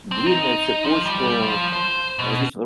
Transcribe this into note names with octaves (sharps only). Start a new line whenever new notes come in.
C4
D#4
F3
G3
G3
F3
C5
B2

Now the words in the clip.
длинная цепочка различного